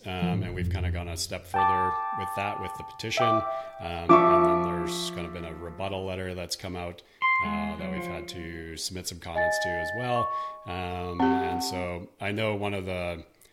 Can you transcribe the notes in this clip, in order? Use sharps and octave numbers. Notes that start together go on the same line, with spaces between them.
F3
G#2
F1
F2
F2
G5 A5 D6
E5 G5 D6
F3 E5 C#6 D6
C6
G#3
F#3
F3
D#5 G#5 A6
C#6
C4 G4 F#5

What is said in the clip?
Um, and we've kind of gone a step further with that with the petition. Um, and then there's kind of been a rebuttal letter that's come out uh, that we've had to submit some comments to as well. Um, and so I know one of the